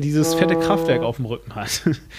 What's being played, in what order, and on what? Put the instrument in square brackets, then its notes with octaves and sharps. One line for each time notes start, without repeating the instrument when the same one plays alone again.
[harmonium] E3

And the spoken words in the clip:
dieses fette Kraftwerk auf dem Rücken hat.